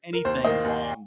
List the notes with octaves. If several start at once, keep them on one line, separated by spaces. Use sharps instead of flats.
A#4
D#2 C5
D#3 A#3 D#5
D#2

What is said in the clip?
anything wrong